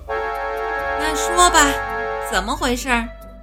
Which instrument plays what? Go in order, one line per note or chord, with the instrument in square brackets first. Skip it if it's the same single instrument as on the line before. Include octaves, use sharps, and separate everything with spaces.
[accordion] A4 C#5 F5 G5 G#5 A#5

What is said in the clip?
那说吧，怎么回事？